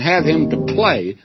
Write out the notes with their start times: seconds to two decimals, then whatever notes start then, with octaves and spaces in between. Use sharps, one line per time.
0.18 F1 D#2 D#3
0.54 G2 G3 C4